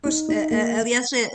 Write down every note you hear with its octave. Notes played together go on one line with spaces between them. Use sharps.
D#4
D#4
A#3